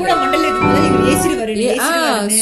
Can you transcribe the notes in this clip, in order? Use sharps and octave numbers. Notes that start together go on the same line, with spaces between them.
F#4 E6
A1 G2 A5 D7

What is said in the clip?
கூட மண்டல இருக்கும் போது இவர் ஏசிடுவாரு